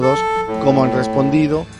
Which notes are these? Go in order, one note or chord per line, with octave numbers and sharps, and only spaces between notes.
A4
A2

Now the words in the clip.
dos, cómo han respondido,